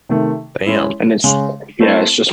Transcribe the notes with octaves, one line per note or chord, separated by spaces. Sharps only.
C3 D#3 A3
G#3 C#4 E4
C#3 G#3 C#4
A3 C4 E4 C5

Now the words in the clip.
Damn. And it's, yeah, it's just